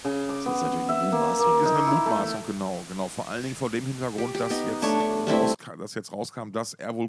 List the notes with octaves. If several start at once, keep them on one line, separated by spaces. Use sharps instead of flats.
C#3
D6
B3
E5
A#3
A#3
D#4
E4
A3
G4
G4
B3 D#4
A3 D4 C#5 C#6
D4
G3 A3 C4 E4